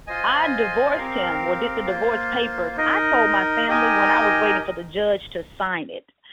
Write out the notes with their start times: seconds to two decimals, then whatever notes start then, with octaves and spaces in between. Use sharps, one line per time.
0.07 F4 C5 D#5 G#5
0.96 C4 G4 A#4 F5
1.86 A#3 F4 C5
2.77 D#4 A#4 D#5
3.67 D#4 G4 A#4 D#5 G#5